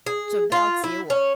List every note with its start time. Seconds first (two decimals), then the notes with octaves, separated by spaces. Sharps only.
0.06 G#4
0.52 F4
0.84 E4
1.10 C#4